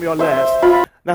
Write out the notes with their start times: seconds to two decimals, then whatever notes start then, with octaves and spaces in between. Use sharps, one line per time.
0.19 C5 E5
0.62 F4 B5